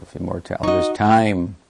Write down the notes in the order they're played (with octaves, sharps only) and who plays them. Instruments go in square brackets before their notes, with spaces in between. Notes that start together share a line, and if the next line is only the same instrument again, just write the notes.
[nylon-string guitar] D#4 F#4 [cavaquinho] D#5 C#6